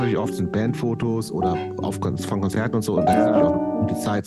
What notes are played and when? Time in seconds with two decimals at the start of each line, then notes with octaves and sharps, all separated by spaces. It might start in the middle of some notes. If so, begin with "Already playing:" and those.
Already playing: A3 G4 G5
0.25 F#3
0.65 D#3
1.03 A3
1.41 G2 F#4 F#5
1.80 G2
2.19 F#3
2.58 A3
2.96 F#3 D#5
3.07 F#5
3.17 D#4 D#5
3.35 F#3 D4 D5
3.74 A#3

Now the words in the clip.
natürlich oft sind Bandfotos oder auf, von Konzerten und so und das ja. ist natürlich auch eine gute Zeit